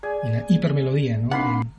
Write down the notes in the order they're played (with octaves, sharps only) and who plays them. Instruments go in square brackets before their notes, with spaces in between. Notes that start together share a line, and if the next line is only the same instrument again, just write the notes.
[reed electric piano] G#4 D5 [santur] G#5
[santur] A#3 B5 C6 [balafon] C4 D4 D#4 [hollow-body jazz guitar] F#5